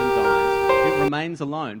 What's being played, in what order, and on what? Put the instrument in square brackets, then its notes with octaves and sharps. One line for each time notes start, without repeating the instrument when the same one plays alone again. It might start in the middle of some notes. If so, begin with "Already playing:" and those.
Already playing: [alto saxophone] G4 [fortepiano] A#4
[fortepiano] A#4
C5